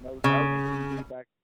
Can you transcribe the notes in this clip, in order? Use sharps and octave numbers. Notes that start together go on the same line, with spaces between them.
C#3